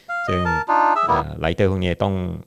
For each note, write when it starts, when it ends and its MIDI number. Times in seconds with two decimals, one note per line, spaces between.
0.09 0.27 77
0.27 0.44 75
0.45 0.62 70
0.45 0.62 81
0.68 0.94 62
0.68 0.94 63
0.68 0.94 65
0.96 1.06 68
0.96 1.06 76
0.96 1.06 88
1.08 1.20 55
1.08 1.20 58
1.08 1.20 59
1.08 1.20 64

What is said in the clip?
ซึ่ง writer พวกนี้ต้อง